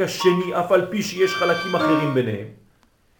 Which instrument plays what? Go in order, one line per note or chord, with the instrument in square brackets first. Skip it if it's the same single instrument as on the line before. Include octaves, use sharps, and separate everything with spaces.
[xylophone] A#5 C#6
[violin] D6 G6
[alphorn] D#4 [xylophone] C#5 D6 F6 [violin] C#6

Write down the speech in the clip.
השני אף על פי שיש חלקים אחרים ביניהם.